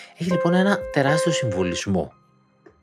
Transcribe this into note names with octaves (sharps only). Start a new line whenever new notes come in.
C5
C5